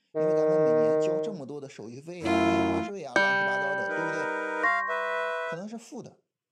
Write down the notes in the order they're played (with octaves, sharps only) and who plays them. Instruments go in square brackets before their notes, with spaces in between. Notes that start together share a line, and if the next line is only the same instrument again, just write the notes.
[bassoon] D#3
[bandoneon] F#2 [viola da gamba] A3 F4 [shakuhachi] E4
[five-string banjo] G3 [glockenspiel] G6 [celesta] C#7
[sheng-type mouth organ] D#4 A#4 B4
[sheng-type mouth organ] F5 [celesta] C6 C#6 A#6
[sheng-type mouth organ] B4 E5